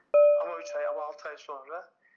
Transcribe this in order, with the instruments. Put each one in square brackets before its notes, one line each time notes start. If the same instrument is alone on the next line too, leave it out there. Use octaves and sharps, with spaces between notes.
[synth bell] D5